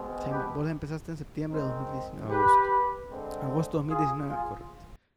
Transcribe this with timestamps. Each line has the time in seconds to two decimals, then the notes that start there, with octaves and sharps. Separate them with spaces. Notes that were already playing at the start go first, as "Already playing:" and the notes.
Already playing: B2 G#3 C4
0.30 G4 B4
1.50 D#3 G#3 C4
2.29 G4 B4
3.09 D3 G#3 C4
3.90 F4 G#4
4.29 F4 G#4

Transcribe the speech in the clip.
Sí, vos la empezaste en septiembre de 2019. Agosto, Agosto de 2019. correcto.